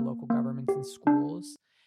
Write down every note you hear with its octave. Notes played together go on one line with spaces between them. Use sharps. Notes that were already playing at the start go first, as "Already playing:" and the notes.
Already playing: A#3
A#3
G4
D4